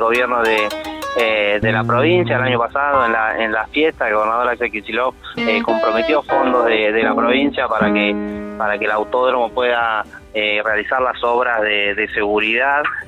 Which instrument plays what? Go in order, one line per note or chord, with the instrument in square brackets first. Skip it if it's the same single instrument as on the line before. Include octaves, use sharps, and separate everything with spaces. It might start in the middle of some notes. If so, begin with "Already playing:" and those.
[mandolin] C#4
A4
C#5
D#4
D#4
C#5
F#4
[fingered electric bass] A#2
[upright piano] C6
[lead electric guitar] A#3
E4
[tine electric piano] D#4 F4 B4 C5 D#5 G5
A#3 C4 C#4 G#4
[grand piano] G#3 D#4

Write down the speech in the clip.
gobierno de de la provincia. El año pasado en la en la fiesta el gobernador Axel Kicillof comprometió fondos de, de la provincia para que para que el autódromo pueda eh, realizar las obras de, seguridad